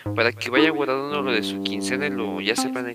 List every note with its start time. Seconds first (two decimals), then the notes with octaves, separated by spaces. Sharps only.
0.06 G#2
0.57 D#4 E4 G#4
1.11 G2
2.58 C4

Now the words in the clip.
para que vayan guardando lo de su quincena y lo, ya sepan en